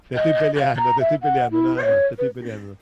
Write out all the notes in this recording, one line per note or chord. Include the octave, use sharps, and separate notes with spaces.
D#5
F5
A#5
E5
F#5
E4
C#5
B4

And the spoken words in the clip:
Te estoy peleando, te estoy peleando, nada más, te estoy peleando.